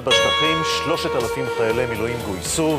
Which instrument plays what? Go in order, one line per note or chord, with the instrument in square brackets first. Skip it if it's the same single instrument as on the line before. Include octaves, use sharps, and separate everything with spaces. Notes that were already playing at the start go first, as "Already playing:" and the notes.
[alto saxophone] A#4 [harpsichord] C#5